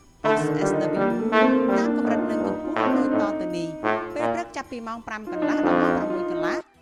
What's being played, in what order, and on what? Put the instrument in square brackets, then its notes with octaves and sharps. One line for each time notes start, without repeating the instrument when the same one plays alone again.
[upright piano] D3 [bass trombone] A3
[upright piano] D#3
D4
[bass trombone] G3 [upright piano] F4
[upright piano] D#4
D4
[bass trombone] G3 [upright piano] A#3
[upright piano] A3
[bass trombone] A3 [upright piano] A#3
[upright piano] C4
A#3
[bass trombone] G3 [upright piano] A#3
[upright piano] D4
[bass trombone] A2 [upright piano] D#4
[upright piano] F4
D#4
[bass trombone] G2
[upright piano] F4
[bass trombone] A2 [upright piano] D#4
[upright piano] C4
D4
[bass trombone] A2 [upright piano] D#4
[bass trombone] A2 [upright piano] F4
[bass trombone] A#2
[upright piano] F4
D#4
D4
D#4
[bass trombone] F2 [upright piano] F4
[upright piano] F4
F4
D#4
F4
D#4
D#4
F4